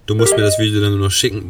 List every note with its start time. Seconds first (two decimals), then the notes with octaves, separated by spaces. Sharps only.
0.19 A#4
0.26 G4
0.32 D#5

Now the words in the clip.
Du musst mir das Video dann nur noch schicken.